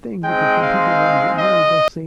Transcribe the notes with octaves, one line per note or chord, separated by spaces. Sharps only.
G#3 C4 D#4 G5
F5
D#5